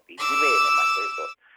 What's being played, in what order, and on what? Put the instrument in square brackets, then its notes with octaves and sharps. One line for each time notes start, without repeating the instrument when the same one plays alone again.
[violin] D6 E6